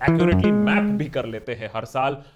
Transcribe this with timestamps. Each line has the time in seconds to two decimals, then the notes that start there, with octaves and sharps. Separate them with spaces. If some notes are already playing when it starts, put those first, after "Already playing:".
0.08 E3
0.20 F3
0.32 F#2
0.44 G#3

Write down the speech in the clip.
एक्यूरेटली मैप भी कर लेते हैं हर साल